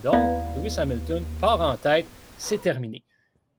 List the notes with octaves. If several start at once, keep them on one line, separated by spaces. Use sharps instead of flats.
D#2 B3 E4 D5 F5